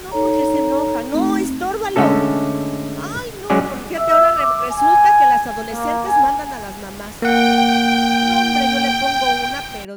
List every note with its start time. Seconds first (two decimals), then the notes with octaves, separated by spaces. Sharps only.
0.11 D#4 A4 C#5 A#5
1.13 A3 C4 D#4
1.96 D3 G#3 A3 C#4 A4
3.50 F#3 G#3 C#4 G#4 D5
3.96 E5
4.37 D6
4.71 G#5
5.73 A#3
6.07 G#5
7.22 A#3 F#5 G5